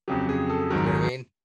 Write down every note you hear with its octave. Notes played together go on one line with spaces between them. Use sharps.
F2 C#3 F#3 G4
G#4
A4
G#1 G#2 D#3 F#3 A#4
G#4